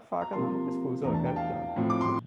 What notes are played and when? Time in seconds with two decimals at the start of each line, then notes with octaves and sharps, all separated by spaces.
0.21 A#5
0.33 C3 F3 A#3 A5 C6
1.05 E2 E3 A3 D4 A#5
1.14 A5
1.26 G5
1.36 F5 A5
1.76 A2 F3 C4
1.90 D6
2.01 C6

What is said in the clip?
faca na- no pescoço. Ó, quero tanto. O